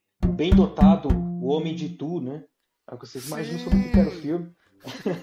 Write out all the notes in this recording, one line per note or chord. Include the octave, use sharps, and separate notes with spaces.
F3
G3
G3
F3
G3
G3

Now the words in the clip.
o Bem Dotado, O Homem de Tu, né? Aí vocês imaginam sobre o que era o filme.